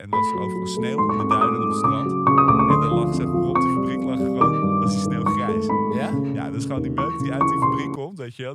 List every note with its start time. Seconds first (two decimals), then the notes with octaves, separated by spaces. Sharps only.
0.13 A3 B5
0.35 F#3
0.55 F#3
0.77 A3
0.98 G#2 C6
1.09 C#6
1.20 C4 C#6
1.31 D6
1.41 A3 D#6
1.63 G#2
1.84 C#3 D6
2.06 F#3
2.27 C#3 C#6
2.38 D#6
2.48 D2 D6
2.59 C#6
2.70 D3 C6
2.91 F3
3.12 F2
3.34 F3
3.55 C4 C#6
3.76 G3
3.98 C4
4.19 G3
4.41 D#3 D6
4.63 G2
4.84 G2
5.05 D#3
5.26 G#2 C#6
5.48 A3
5.69 G#2 B5
5.91 A3
6.12 C#3
6.34 C#3
6.56 C#3
6.77 D#2
6.98 E3 C#6
7.19 C#3
7.41 E3 C#6
7.62 C#3 C6